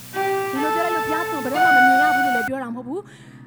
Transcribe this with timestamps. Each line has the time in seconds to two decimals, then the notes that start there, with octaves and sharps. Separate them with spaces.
0.14 G4
0.57 A4
1.54 F#5